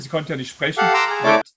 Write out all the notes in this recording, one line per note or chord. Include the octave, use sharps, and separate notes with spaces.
G4 A4 F5 F#5
A#5 C6 D6 E6
G#4
A3 E4 A4 C#5 D5 D6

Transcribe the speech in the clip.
Sie konnte ja nicht sprechen, aber